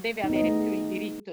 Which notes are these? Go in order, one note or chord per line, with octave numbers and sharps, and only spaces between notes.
D#4
B3
D#5
A3
G#4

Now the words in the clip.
deve avere più il diritto